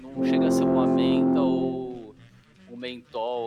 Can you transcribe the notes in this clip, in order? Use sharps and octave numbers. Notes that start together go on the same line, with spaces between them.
A2 C3 F3 C4